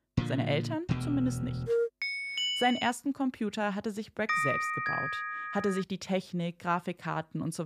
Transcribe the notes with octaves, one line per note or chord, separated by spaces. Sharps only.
A#2 D3 F3
E1 D2 B2
A#4
C#7
F#7
D#6 A#6 D7
G#6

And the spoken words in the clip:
Seine Eltern zumindest nicht. Seinen ersten Computer hatte sich Brack selbst gebaut, hatte sich die Technik, Grafikkarten und so